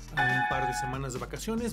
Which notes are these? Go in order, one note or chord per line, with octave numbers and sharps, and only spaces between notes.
F#5 G#5 F#6 A6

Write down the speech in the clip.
un par de semanas de vacaciones.